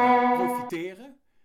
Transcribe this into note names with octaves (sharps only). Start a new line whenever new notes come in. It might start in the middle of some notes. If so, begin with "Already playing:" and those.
Already playing: B3